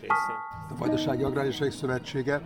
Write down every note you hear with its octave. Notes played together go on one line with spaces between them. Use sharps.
G#5 A5 C#6 D#6 F6 B6
D#4 D#5